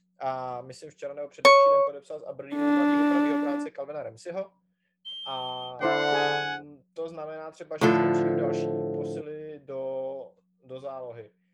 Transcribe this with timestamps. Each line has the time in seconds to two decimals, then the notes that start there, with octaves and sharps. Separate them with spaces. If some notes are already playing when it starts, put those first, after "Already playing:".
1.45 C#5 C#6
2.56 D4
5.05 G7
5.81 D3 E4 C5 D5 F#5 C7
6.12 G#4 G#5
7.81 A2 D3 F3 A4